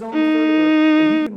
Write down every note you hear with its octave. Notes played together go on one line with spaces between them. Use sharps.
D#4